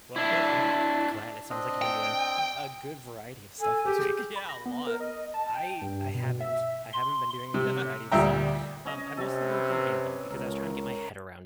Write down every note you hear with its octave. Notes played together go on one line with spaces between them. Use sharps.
D4 E4
C4 D4 D#5
G5
A4 G#5
G4 G#4
B5
A#6
B3
A#4
D#5
A5
G5
G2
B2
E5
C6
C3
D2 A#2 G3 E5 G5 A#5
C#4 C#5 D#5
C3 A4
B4
C#2 A#4